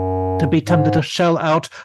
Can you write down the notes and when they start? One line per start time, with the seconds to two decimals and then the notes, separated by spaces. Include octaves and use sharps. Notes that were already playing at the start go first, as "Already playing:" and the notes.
Already playing: F#2
0.64 G#2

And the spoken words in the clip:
to be tempted to shell out